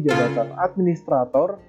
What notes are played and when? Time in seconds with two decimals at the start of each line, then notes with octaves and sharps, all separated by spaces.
0.09 C#3 F4 A4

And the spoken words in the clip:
jabatan administrator